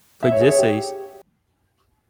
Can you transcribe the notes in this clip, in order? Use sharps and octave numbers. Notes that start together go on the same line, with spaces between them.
E5
C#5
G#4
C#5
G4